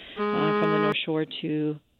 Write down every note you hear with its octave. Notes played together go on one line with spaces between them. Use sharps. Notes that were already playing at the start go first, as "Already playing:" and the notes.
G#3